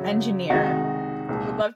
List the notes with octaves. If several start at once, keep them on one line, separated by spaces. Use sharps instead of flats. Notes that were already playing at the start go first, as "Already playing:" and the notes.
Already playing: F#2 C#3 F#3
C2 C3 D#3 G#3 D#4 F#4
C2 A#2 F3 G#3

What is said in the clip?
engineer would love